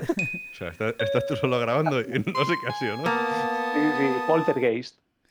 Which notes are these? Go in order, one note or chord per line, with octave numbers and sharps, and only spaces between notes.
D#7
C#5
C6
G#5
A#3 B3 A5 D#6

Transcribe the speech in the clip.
O sea, estás, tú solo grabando y no sé qué ha sido, ¿no? Sí, sí, poltergeist.